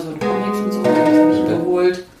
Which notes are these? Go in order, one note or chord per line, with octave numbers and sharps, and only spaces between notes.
G#3 B3
B3 D#4
B3 D#4
B3 D#4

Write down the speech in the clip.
so in Comics und so. Und das habe ich okay. ihm geholt.